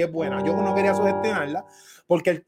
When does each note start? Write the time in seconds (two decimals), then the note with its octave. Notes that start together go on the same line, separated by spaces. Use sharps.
0.18 G2 A#2 D#3 G3 A#4 G#5